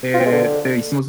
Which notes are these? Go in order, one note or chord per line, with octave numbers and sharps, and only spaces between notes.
F4
C4
G#3
D3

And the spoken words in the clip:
Eh, te hicimos